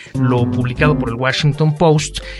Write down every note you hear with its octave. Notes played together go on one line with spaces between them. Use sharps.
C3
E1 G#2 B2
C#2 B2 G#3 C4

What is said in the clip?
lo publicado por el Washington Post